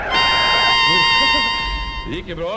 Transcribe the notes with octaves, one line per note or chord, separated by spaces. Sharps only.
A#5 C6